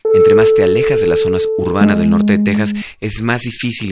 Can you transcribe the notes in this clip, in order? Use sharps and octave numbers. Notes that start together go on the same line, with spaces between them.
A4
G#3